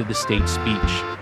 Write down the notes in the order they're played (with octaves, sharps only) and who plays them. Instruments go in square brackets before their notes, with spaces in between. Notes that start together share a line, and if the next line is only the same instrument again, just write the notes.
[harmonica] D5
C5
B4
[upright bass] E2 [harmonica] F4 A4
[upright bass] F2